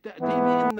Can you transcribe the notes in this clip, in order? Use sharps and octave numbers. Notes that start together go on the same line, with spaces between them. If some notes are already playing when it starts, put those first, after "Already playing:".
G#2 E3 B3